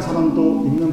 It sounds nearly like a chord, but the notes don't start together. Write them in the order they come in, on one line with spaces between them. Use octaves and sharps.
B3 C#4 A3